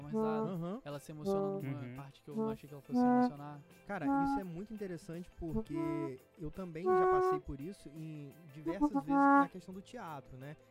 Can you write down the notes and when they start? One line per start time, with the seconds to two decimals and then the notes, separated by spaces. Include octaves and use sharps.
0.10 A3
1.22 G3
2.34 A3
2.91 B3
4.03 C#4
5.52 A3
5.71 E4
6.83 F#4
8.65 E4
8.79 D4
8.93 C#4
9.07 C#4